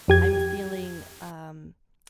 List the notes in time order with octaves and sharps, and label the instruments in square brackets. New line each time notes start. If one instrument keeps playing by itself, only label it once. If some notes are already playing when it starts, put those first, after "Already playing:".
[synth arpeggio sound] F2 G4 G#6